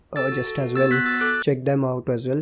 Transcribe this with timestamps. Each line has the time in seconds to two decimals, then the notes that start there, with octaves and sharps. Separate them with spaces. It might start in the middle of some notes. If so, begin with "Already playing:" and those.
0.16 A4 E6 A6
0.32 F#4
0.46 A4
0.61 F#4
0.76 B3 E6 A6
0.91 B3 F#6 B6
1.06 F#4 E6 A6
1.21 A4 D6 F#6